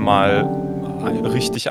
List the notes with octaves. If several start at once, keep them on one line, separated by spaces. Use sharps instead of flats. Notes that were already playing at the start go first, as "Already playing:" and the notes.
Already playing: F#1 F#2 D3 C4
F#5
F#1 F#2 D3 G4 G5
A#1 A2 F#3 A3 A#3 A4
G4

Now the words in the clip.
mal richtig